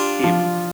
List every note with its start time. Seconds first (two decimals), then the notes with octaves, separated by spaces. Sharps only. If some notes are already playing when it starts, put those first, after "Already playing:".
Already playing: D4 F4 G4
0.24 F3